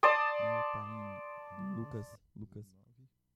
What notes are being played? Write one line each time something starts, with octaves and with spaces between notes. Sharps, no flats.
D5 A5 C6 D#6